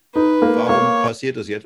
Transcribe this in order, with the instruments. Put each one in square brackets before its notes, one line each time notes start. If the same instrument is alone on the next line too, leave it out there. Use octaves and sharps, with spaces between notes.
[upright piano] D#4 [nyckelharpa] B4
[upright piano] A#3
[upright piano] A#3 [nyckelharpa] C#5